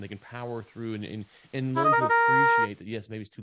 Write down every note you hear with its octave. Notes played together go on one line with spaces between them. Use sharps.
E4
D#5
A#4
D#4
A#4